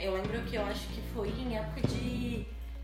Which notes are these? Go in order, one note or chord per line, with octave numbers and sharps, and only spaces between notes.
C#2 F#2 B2 D3
F#1 F3 C4
A#1
D2 A2 F3 A#3
G2 D#3
G#2 C3 F#3 A3